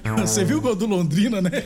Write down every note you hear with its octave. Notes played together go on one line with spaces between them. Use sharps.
A2